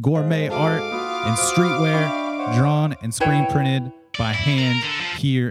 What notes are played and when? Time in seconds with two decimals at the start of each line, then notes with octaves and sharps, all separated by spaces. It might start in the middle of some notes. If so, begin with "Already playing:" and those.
0.15 G#2 C5 D#5 F5
0.50 C4 F#4 A4 F5 A5 D6
0.91 A#3 F4 F#4 B4 D#6
1.38 F#4 C5 F6
1.93 D4 D#5 E5 G5 B5 C#6
2.38 C5 C#5 F#5
3.20 E4 B4 C#5 G5
4.15 D5
4.34 E4
4.58 A#4
4.83 D3
5.00 F3